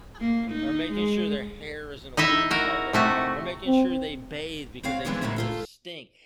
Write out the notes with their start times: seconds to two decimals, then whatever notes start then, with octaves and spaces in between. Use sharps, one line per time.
0.20 A#3
0.51 D#4
0.91 G#3
2.17 D#4 E4 D#5 E5
2.51 F#4 A#4
2.93 C3 A3 F#4
3.66 C4
4.83 C4 F#4 C#5 F5
5.05 E3 F3 G#3 B3 D4 E4
5.21 A2 C#3 A#3 F#4 E5
5.36 A3 F4 A4